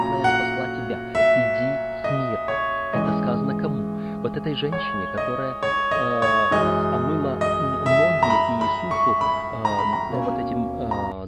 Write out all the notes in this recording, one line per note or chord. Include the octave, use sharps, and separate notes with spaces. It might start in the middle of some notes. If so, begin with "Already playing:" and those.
Already playing: A#2 F#3 C#4 A#5
F#5
E5
D#5
C#5
G#2 E3 G#3 C#4 D#5
C#5
D#5
C#5
D#5
C#5
F#2 E3 G#3 D#5
D#5
E5
A#5
B5
B5
C#6
B5
A#5
B5
A#5
B2 A#3 C#4
A#5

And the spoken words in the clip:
твоя спасла тебя, иди с миром. Это сказано кому? Вот этой женщине, которая э, омыла ноги Иисусу э, вот этим э,